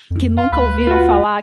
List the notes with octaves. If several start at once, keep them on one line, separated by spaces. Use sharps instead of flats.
F2
F4
D2 B4
F4 F#4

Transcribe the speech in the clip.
que nunca ouviram falar,